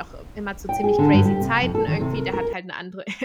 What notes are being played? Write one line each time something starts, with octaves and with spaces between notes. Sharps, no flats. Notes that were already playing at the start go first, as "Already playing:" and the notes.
G5
G#4
D3
G2
G4
C3
F2
A4
D#3
C3
A#4
A#4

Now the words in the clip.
auch immer zu ziemlich crazy Zeiten irgendwie, der hat halt eine andere